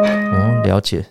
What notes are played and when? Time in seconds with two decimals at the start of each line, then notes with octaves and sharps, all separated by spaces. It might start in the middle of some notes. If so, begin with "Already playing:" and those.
Already playing: G#3 D#5